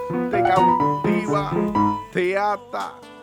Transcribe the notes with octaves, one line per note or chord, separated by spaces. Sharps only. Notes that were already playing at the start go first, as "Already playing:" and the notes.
Already playing: B4
F3 B3
A#2 F5
F#5
F3 B3 A#5
B5
D3 B5
F3 G#3
D3
F3 G#3
G#2 B5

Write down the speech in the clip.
te cautiva, te ata